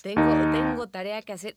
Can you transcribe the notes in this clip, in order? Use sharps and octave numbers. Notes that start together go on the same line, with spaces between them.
D#2 D#4